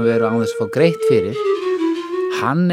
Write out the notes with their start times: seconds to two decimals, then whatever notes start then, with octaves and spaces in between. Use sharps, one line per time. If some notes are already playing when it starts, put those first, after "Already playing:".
Already playing: A#4
0.76 A4
0.99 A4
1.32 G#4
1.44 G4
1.54 F4
1.61 F#4
1.78 E4
1.94 F4
2.11 F#4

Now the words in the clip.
og veru án þess að fá greitt fyrir hann